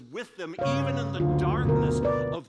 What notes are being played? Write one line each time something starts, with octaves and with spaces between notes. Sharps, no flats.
G2 C#3 C#5 F5
F#1 D2 D3 F4
B2 D3 A#4
B4 D5